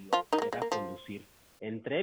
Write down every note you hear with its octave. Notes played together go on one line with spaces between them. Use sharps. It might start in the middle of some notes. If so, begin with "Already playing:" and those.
F3 F4
D#3 D#4
G#3
A#3
G#3
A#3
F3